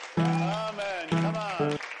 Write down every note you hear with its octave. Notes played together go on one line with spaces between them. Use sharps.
E3
E3
D3